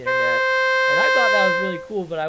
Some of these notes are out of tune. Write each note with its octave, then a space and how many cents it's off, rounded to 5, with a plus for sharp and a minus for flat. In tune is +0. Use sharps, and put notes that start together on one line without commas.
C5 +0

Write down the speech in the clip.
internet. And I thought that was really cool, but I